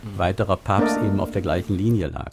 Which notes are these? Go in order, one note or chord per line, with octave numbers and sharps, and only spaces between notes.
A3 A#3 D4 A#4 D5 D#5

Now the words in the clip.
weiterer Papst eben auf der gleichen Linie lag.